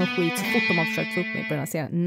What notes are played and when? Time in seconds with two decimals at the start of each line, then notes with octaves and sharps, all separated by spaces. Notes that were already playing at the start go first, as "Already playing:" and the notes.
Already playing: B3
0.38 G3
0.44 A3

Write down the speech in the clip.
och skit så fort de har försökt få upp mig på den här scenen.